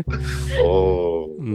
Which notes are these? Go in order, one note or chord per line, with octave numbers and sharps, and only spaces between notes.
C#2 B2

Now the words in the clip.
어, 음.